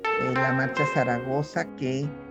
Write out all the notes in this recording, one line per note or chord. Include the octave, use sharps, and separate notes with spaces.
A4
C4
C5